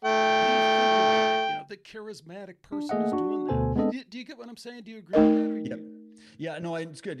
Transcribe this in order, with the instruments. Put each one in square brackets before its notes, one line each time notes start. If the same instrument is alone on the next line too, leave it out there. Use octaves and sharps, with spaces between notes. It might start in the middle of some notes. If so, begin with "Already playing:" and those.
[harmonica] A3 G5
[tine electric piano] D4
A3 A#3 G#4 D#5 E5 F#5
D4 F#4
D2 B2 B3 A4 C5 G#5
G#3 B3 C4 D4 A4 D#5
[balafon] A3 D#4 A#4 D#5